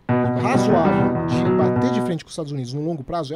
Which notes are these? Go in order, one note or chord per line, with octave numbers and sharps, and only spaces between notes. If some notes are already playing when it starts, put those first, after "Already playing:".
B2
B2
B2
B2 G3
E2 A3
E2 G3
B2
E2
B2
B2 F#3
B2
B2